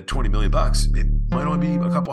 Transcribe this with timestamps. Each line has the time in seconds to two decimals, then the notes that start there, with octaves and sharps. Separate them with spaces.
0.12 D1
1.32 F3